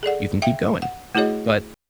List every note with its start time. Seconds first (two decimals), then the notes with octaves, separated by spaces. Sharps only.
0.03 G#4 A4 D5 F#5
0.42 E5 F5 G5
0.82 F#5
1.15 A3 E4 F#4 G#4 C#5 D#5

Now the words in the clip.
you can keep going. But